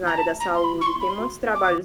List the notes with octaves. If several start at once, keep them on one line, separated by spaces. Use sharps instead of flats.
A#5
A5
A#5
C6
B5
C#6
C6
B5
C6
D6